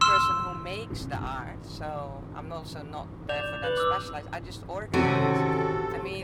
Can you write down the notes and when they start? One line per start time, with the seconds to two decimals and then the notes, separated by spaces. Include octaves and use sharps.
0.01 C6 E6 F6 E7
3.29 D5 G6 F7
3.64 B4 F#7
3.77 D6 E6
4.94 C3 D#3 C#4 F#4 A4